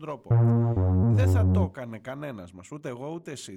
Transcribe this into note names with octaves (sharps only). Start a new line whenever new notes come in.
A#2
F#2
A#2
G#2
F#2